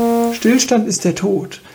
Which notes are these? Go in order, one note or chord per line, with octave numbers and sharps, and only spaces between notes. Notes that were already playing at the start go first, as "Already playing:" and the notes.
Already playing: A#3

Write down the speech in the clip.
Stillstand ist der Tod.